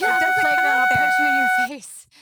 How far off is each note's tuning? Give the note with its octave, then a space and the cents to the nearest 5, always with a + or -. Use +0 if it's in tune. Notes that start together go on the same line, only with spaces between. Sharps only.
F#5 +10